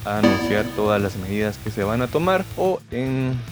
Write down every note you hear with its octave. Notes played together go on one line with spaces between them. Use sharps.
B3 E4 D5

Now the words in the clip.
a anunciar todas las medidas que se van a tomar o en